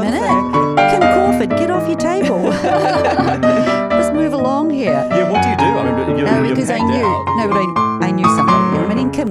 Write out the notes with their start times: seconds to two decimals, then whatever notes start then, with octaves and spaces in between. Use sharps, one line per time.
0.06 E2
0.29 B2 B5 C#6
0.53 D3 B5 C#6
0.77 G3 F5 G5
1.01 E2 D#5 F5
1.26 B2
1.50 G#2 D5 E5
1.73 E3 D#5
1.98 B2 D#5
2.22 F#3 D5
2.47 G2 D5
2.71 D#3 D5
2.94 F2 D5
3.18 C3
3.42 B2 D#5
3.66 G3 D5 E5
3.90 D#2 D5 E5
4.14 D#3 D5
4.38 A#2 D#5
4.63 G3
4.87 B2 D#5
5.11 F#3 D5 E5
5.34 F#2 F#5 G#5
5.58 C#3 G#5 A#5
5.83 F2
6.08 D3
6.31 C3
6.55 D#3
6.79 F#2 A5 B5
7.03 C#3 A#5 C6
7.27 C#3 A#5 C6
7.51 E3 C6 D6
7.76 A2 C6 D6
8.00 E3
8.23 A2 C#6 D#6
8.38 C#6
8.47 F#3 C6 D6
8.72 F2
8.97 C#3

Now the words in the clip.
Beyonce? minute. Kim Crawford, get off your table. Let's move along here. Yeah. What do you do? I mean, you're, No, you're because I packed knew, out. no, yeah. but I, I knew somebody. I mean, Okay. Kim